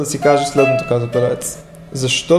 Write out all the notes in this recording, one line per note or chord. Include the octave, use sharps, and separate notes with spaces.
F5
E5
D5